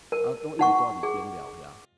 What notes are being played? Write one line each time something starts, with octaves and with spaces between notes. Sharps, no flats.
A#4
D#4 F#5 C#6
G#4